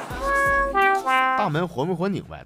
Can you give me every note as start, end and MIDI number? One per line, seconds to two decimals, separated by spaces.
0.21 0.71 73
0.73 0.98 67
1.05 1.45 60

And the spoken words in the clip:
大门活没活拧歪？